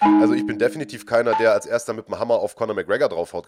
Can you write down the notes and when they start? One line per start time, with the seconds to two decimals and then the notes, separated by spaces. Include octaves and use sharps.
0.01 G#3 D#4 G#5
1.33 A5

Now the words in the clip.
Also ich bin definitiv keiner, der als erster mit dem Hammer auf Conor McGregor draufhaut.